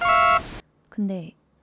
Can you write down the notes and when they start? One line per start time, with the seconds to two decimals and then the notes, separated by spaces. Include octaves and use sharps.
0.01 F5
0.05 C#6
0.09 E5